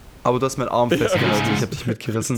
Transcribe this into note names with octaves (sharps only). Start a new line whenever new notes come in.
G#2 C#3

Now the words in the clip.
aber du hast meinen Arm festgehalten. Ja, ich habe dich mitgerissen.